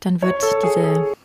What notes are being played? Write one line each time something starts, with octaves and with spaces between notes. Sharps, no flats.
C#5
A4
G#4
G#4